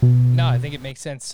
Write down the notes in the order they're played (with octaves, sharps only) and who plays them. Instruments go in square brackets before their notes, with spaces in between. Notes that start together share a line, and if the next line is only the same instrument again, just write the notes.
[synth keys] B2